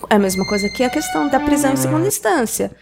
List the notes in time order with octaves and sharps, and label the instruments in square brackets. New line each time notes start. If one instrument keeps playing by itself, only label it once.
[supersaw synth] C7
F#5
D4
C3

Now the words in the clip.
É a mesma coisa que a questão da prisão em segunda instância.